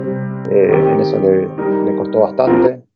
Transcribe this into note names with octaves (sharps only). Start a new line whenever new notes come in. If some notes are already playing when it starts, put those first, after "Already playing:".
Already playing: C3 G3 C4
D#3 C4 G4
G3 D#4 A#4
F3 C4 F4 A#4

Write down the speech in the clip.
Eh, en eso le, le costó bastante.